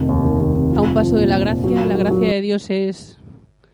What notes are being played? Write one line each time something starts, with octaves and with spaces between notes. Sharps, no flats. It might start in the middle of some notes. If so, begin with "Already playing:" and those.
Already playing: F1 D#3
D#2
D#3
D#2
F1
F3
F3
F3
A#2
F3
A#2
F#3
A#3
F#3
F#3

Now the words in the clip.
A un paso de la gracia, la gracia de Dios es